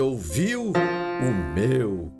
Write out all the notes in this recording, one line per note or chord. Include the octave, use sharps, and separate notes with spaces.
F3